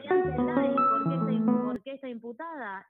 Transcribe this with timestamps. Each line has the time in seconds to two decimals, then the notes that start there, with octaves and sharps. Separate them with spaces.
0.11 F#4
0.24 D#2
0.38 B3
0.57 C#4
0.78 E6
1.06 E3
1.21 A3
1.48 B3